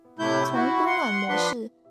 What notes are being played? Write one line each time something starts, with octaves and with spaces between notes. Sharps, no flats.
A2 C3 A3 E4 G6
E4 F#4
F#5 C6
F3 D4 B4 C6